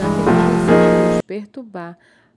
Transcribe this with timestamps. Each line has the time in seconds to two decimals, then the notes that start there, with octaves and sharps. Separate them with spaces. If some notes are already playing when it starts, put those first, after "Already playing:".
Already playing: G2 E3 G#3
0.27 C2 C3 F3 A3
0.68 F3 A#3 D#4 G#4